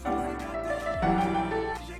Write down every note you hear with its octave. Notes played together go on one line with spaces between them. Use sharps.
A2 G3 B3 D4 F#5
E5
D5
E5
F#2 E3 G3 F#5
G5
G5
A4